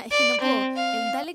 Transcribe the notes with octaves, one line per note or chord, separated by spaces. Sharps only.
D5
C4
F5